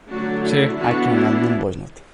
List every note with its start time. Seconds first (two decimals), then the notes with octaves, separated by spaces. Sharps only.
0.09 D3 F#3 A3 D4 F#4
0.44 E4
0.79 E3 B3 D4 F#4
1.14 E4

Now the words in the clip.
Sí. a que me manden un voice note.